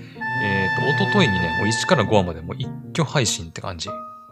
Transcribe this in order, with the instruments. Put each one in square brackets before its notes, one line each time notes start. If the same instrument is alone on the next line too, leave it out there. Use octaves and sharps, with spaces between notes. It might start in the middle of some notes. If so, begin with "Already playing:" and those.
[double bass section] B2 [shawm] A5